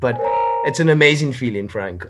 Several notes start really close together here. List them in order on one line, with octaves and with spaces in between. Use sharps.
G#5 C5 A#4 C#5 A#5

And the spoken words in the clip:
But it's an amazing feeling, Frank.